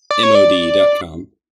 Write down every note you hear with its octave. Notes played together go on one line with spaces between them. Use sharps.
D5
C#5
D5